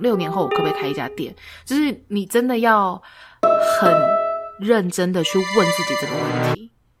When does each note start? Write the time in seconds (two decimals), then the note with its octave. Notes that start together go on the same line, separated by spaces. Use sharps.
0.14 G4
0.51 G#4
3.43 E5
3.85 E5
5.14 D5 B5 C7
5.98 B2 D3 D#3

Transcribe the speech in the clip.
六年后我可不可以开一家店？就是你真的要很认真的去问自己这个问题。